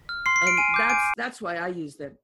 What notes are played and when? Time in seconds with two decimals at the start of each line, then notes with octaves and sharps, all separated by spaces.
0.09 F6
0.26 C6 C7
0.36 C7
0.42 F6
0.47 D7
0.57 G#5 D#7
0.74 D6 G6
0.90 G#5 D7